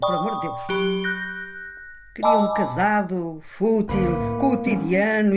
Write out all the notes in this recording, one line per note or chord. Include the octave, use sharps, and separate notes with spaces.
D5 G5 B5 C#6 D#6
F#3 G4 B5
F#6 G6 A#6
D#5 G#5 A5 B5 D6 E6
B1 D3 A#3 B4
A2
G3 C#4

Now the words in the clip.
por amor de Deus. Queriam-me casado, fútil, cotidiano